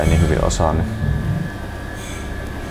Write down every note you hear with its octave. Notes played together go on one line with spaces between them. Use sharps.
G1 C2 D3 F3
F1
A2
F1 C2 G#2 D3
D3 D#3 F3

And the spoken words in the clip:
ei niin hyvin osaa, niin